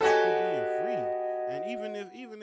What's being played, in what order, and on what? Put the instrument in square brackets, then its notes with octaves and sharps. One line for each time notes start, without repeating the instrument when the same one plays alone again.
[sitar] B3 F#4 G4 [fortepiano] A4 C#5 G#5 [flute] D#5